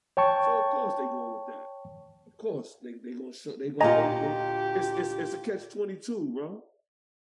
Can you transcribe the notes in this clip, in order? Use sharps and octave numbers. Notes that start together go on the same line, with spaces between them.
C#5 G5 A5 C#6
D2 A#2 F4 G4 D#5 G#5 A#5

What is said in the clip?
So of course they going with that. Of course they they gonna show they gonna they they it's it's it's a catch twenty two, bro.